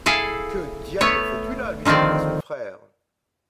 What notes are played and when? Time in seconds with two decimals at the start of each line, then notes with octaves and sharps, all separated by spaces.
0.06 E4 G#4 A4 F5
1.01 A3 B3 C#5
1.85 D3 D#3 F3 C4 D5